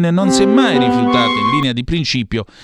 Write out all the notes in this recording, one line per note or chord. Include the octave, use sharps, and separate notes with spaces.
C4 G4
B3
C6 C#6